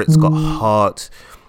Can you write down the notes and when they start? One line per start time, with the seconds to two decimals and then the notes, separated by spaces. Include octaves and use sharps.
0.07 D#3